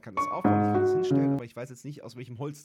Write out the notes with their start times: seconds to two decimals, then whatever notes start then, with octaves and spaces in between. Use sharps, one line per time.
0.17 C#6
0.44 G#2
0.74 F#4
1.10 C#3